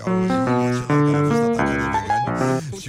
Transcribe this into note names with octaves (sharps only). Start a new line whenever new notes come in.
F#3
C4
B2
D3
D3
A#3
C#2
A5
G#5
A#1
C3